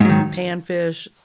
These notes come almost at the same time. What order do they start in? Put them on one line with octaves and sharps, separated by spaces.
G#2 F#3 D#3